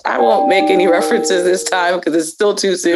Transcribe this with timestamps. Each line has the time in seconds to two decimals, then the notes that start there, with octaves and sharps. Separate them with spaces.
0.19 D5 G5
0.60 D#4
1.00 A#4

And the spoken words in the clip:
I won't make any references this time because it's still too soon.